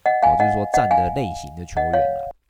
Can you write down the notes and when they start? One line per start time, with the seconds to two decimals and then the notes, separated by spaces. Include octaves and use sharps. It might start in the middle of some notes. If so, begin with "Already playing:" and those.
0.06 D#5 F#5
0.23 F5 G#5
0.40 D#5 F#5
0.74 D#5 F#5
0.91 F5 G#5
1.77 D#5 F#5
1.93 C#5 F5